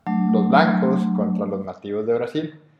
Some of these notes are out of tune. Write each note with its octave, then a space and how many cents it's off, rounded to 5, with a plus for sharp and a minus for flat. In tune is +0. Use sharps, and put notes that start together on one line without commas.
F#3 +0 A3 +0 D4 +0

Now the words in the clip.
los blancos contra los nativos de Brasil,